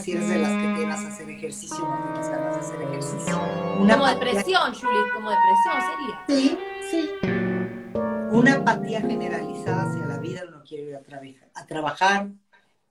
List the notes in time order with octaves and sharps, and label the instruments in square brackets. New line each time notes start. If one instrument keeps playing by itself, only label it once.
[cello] G#3
[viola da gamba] D3 E3 [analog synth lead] D#4
[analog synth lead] C#3
[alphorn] G2 [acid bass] F3 [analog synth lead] C#5
[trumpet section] B4
A#5
F#4
[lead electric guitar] F#4 A#4
G4
[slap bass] A#2 F#3
[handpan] A3 A#4 C#5 D5
D3 E3 G3 A#3 C4
G3 G#3
A#3 C4 F4 G#4
A#2 C#3 E3 A#4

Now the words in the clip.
Si eres de las que te ibas a hacer ejercicio, no tienes ganas de hacer ejercicio. como depresión, Julie, como depresión sería. Sí, sí. Una apatía generalizada hacia la vida, no quiero ir a, a trabajar.